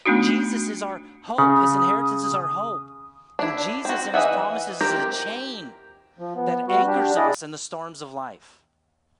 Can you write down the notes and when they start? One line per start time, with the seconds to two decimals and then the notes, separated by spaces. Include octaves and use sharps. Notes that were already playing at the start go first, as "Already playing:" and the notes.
0.06 A3 B3 D4 D#4 F#4
1.38 C#3 D#6
3.39 D4 E4
3.85 C4 F#4
4.14 E3 D#5 E5 F#5
4.81 C4 G4 A#4
6.19 F3
6.35 B3
6.68 G3 F#4
6.87 D4 G4
7.16 E4 G#4 D5 D#5